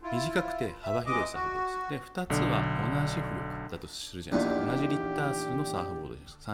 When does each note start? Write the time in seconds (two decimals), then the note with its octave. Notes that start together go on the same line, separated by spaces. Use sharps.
0.03 E4 F4
0.84 E5
1.06 F2 E3 G#3 D#5 D6
1.34 F#4
2.30 B1 D3
4.32 A#1 E2 A#2 E3 D#4 G4